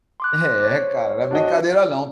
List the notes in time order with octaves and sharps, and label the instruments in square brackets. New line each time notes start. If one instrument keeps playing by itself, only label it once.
[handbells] C6 D6 F#6
C5 C#5
[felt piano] D4 F#4 D#5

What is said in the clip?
É, cara, não é brincadeira não.